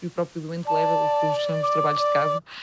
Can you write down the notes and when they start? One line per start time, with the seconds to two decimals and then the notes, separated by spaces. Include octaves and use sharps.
0.66 D5 A5
1.62 D6
1.97 D5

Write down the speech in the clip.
E o próprio doente leva o que eu chamo de trabalhos de casa